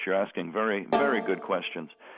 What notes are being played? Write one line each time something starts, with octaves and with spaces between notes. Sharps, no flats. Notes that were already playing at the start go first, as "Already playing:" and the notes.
A3 A#3 D4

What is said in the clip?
You're asking very, very good questions.